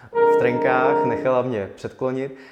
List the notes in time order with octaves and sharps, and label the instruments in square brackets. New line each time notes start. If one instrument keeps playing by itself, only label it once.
[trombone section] F2 D3 G#3 A#4
A#4
A#4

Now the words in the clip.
v trenkách, nechala mě předklonit